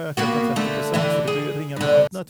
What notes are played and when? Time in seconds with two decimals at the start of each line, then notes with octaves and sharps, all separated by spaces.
0.17 A#3 B3 F#4
0.56 D3 A3
0.94 D3 E3 E4
1.27 G#4
1.76 G2 D3